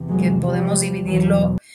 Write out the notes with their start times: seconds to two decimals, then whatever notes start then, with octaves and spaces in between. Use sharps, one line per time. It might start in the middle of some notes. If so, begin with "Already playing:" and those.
Already playing: E2 C3
0.09 F#3 G#3
0.41 F3 G3
1.06 E2 B2 E3 F#3